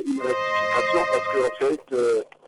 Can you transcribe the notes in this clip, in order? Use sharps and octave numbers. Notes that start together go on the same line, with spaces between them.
C5 D#5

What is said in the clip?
une rectification parce qu'en fait, euh,